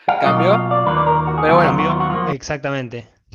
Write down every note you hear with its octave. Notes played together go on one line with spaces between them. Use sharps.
F5
B2 F#3 A#3 F4 D#5
F5
F5
D5
D#2 D#3 A#3 F4 B4
D5
A#4
F#4
G#4
D#2 D#3 F#3 B3 F#4
F4
F#4
F4
F#4
F4
F#4
F3 A#3 F4